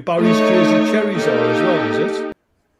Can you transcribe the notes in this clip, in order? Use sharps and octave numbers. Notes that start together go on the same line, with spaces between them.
A3 D#4 C#5
A#3 D#4 G4 A4